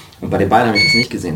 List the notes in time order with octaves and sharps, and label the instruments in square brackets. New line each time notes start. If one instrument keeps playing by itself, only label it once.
[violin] C#7